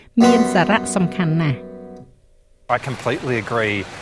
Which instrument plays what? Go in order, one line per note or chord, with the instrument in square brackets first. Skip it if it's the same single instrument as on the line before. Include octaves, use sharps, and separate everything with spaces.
[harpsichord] F#2 G3 B3 B4 C6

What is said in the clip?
មានសារៈសំខាន់ណាស់ I completely agree